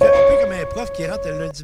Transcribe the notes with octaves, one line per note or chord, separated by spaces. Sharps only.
C#5